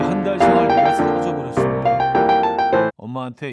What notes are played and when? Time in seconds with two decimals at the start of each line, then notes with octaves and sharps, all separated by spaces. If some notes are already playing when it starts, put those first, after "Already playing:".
Already playing: E2 D3 F3
0.40 E2 E3 G3 A#3 F5
0.55 F5
0.70 G5
0.77 F5
0.85 G5
0.98 F2 D3 F3 A#3
1.57 C2 C3 G3 A#3
1.85 F5
2.00 G5
2.15 F2 E3 G3 A#3 G5
2.29 G5
2.43 A5
2.58 G5
2.72 A2 E3 A3 C5